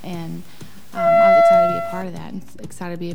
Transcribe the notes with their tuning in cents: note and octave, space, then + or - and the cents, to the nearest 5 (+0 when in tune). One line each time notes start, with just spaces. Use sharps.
E5 +40